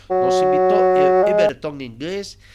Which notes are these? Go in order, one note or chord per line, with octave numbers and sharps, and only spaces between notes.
F#3
G#3